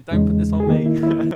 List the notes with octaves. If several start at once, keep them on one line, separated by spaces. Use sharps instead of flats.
E2 C#3 G#3 D#4
G#4
D#3 A#3 D#4 G4
E4
E4